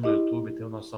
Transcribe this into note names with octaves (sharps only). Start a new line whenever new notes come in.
E4 G4 D#5